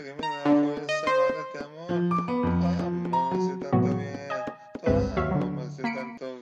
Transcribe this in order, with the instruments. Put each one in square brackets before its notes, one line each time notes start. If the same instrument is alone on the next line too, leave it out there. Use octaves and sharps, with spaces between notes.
[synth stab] A#5
D3
D#5
C5
[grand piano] F3
D6
B3
F2
F3
A#5
F#3
[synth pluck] A2 C3 E3 F#3 B3 F#4
D#5 G#5
G#1 C#2 G2 G#3 C4 B4
D#2 F#3 C#5 E5 F5
D3 F#3
A#3 B5 C#7 D7